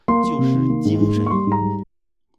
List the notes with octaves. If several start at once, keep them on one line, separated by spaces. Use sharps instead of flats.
A#3 C6
A#3
C3
D#3
A#3
G#2
G#2
A#3
C#6
G3 C6
G#2 A#5
G3